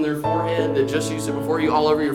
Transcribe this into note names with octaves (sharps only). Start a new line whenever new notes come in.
A2 A5
A3 C#4
A2
A3 C#4
E2